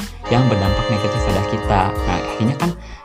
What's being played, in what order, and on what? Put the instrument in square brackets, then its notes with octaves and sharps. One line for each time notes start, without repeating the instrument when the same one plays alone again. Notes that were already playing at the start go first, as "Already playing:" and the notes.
[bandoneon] G#2 G#4 A#5 [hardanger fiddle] C5 D5
[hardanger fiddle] A#4 D5